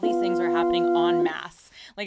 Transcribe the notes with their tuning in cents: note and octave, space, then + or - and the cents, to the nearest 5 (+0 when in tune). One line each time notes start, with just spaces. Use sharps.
B3 +0 F4 -10